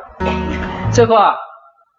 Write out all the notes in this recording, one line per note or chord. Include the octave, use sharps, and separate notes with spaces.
D#2 F#3 A#3
A1 A2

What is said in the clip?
最后啊，